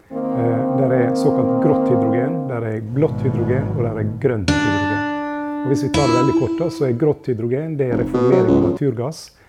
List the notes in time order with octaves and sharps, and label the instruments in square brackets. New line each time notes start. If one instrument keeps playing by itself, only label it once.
[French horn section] D#3 A#3 C4
[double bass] G#1 B2
[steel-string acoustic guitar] D4
E4
[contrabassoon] F1
B2
F#3
C#2
F2